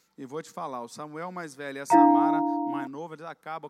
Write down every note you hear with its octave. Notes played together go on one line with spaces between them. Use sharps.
D4 E4 F5 A#5